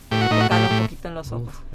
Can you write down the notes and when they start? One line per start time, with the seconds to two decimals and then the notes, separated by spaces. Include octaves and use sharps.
0.11 A2 G4
0.21 F#4
0.31 A2 D#4
0.40 F#4
0.51 A2 G4
0.70 A2